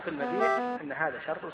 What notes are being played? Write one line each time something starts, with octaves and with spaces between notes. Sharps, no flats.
B3
G4 E5
B3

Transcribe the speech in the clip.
في المبيع أن هذا شرط